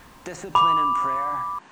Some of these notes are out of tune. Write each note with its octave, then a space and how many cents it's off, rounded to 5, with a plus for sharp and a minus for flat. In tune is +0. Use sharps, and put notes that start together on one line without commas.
B5 +0 D6 +0